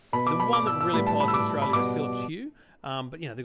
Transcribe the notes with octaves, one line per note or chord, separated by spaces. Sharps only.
B2 B3 B5
D6
B5
D6
E6
E6
A2 G3 B3 B5
A5
B5
E6
D6
B5
B2 G3 B3 D6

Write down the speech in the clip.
the one that really applies in Australia is Philips Hue, um, but you know they've